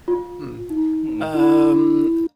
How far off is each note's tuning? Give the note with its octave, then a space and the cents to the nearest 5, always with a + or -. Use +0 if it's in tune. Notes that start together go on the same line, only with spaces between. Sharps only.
F4 +20
D#4 +25
E4 +5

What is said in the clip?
Hmm. Hmm. Ehm,